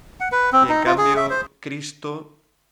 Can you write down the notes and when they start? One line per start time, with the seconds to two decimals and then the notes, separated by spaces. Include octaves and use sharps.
0.20 F#5
0.32 B4
0.53 C4
0.69 D#4
0.86 F4
0.98 G#4
1.17 E5
1.30 C5